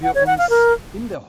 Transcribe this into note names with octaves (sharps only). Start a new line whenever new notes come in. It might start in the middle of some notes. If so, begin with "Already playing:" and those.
F#5
C#5
F#5
F5
A#4